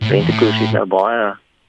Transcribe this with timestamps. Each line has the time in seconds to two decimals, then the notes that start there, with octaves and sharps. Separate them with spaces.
0.02 A2
0.11 C#3
0.19 E2
0.28 A2